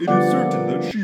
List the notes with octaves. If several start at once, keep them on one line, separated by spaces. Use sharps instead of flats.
D3 F3 G3 B3 D5 F#5
A#3